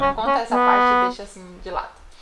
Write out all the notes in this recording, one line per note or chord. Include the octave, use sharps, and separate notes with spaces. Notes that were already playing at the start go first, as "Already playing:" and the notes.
C#4
C#4
B3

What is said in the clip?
Não conta essa parte e deixa assim de lado.